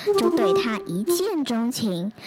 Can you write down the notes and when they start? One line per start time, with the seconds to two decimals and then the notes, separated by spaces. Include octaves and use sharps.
0.06 G#4
0.14 G4
0.23 F4
0.31 E4
0.39 G4
1.07 F4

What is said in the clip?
就对她一见钟情。